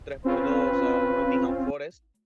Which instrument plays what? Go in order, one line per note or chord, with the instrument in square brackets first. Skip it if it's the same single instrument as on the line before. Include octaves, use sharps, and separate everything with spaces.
[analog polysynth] C4 C#4 F4 [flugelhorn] B4